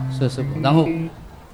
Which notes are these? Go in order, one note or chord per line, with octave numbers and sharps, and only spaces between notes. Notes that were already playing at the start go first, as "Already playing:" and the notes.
Already playing: C3
C#3
D#3
D#3
E3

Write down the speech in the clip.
是师傅。然后